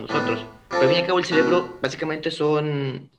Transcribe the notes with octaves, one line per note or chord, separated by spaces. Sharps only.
A2 E3 G#3 B3
G3 C4 F4 A4
B2 G#3 C#4 F#4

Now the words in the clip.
nosotros. Pero al fin y al cabo el cerebro básicamente son,